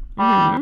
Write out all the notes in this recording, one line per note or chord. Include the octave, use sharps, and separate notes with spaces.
G3